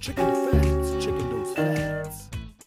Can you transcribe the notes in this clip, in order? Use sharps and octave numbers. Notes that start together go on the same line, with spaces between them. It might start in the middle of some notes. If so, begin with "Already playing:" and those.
C#4 F#4 G4 G#5
D2
D#3 D5 E7